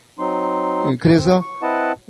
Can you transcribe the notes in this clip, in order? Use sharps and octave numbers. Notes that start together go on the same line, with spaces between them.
F#3 C4 D#4 C6
C4
C#6
C4 E4 B4 D#5 F#5 A5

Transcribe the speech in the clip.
그래서